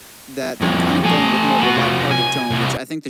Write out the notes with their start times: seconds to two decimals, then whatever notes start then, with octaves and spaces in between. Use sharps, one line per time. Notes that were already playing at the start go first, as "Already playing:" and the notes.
0.61 C2 F2
1.04 A3 G#5
1.60 B3 F#4
1.77 C3 F4
2.11 G#5
2.51 C2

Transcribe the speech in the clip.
that they're kind of going with more of a lighthearted tone, which I think the